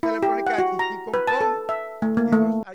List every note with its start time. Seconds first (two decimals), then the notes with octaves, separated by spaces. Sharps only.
0.03 E4
0.23 G4
0.47 F#5
0.58 F#4
0.79 A#5
1.14 B4
1.27 A5
1.41 A4
1.69 E5
2.02 A3
2.17 A#3
2.33 A3